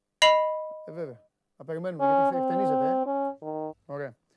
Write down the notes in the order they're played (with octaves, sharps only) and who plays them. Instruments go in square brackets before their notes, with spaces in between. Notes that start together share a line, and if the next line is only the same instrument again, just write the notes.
[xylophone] D#5 B5 C7 F7 F#7
[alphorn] C#4
C4
C#4
D#3